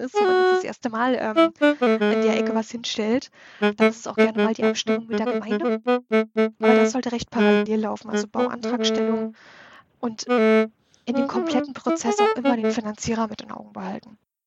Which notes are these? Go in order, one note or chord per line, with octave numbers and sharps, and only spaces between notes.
G#4
F#4
E4
D4
B3
A3
G#3
A3
G#3
A3
A3
G#3
A3
A3
G#3
B3
A3
G#3
B3
A3
B3
A3
A3
A3
G#3
G#3
B3
A3
B3
A3
B3
A3
C#4
F#4
E4
D4
E4
G#4
G#4
A4
C#4
A3